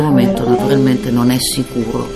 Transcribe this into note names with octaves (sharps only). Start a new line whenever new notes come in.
G3
G3
A#3
F#4
G#3